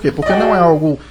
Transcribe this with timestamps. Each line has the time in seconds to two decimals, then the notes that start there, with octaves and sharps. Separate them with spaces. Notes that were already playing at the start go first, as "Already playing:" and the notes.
0.22 D#5
0.26 D5
0.30 G5
0.33 F#4
0.37 G#4